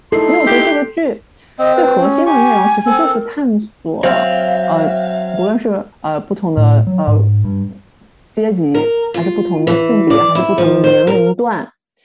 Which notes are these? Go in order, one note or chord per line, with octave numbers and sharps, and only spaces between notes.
D#4 E4 A4 C6
G4
C4 D#5
B4
C#4
G4 G#5 C#6
C4 A4
A#4
F#3 C4 E5 F5
A2
F#3
G#2
G2
A#4
F4
E3
D5
E4
F3
C5
A#4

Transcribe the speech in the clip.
因为我觉得这个剧最核心的内容其实就是探索，呃，不论是呃不同的呃。阶级还是不同的性别，还是不同的年龄段，